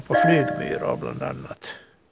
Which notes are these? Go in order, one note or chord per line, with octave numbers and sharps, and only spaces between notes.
D#4 G4 B4 D5 D#5 F5